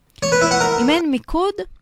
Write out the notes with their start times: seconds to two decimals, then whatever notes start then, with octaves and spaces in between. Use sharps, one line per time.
0.23 C#5
0.32 B4
0.42 E4
0.51 F#5
0.60 A#4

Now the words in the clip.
אם אין מיקוד,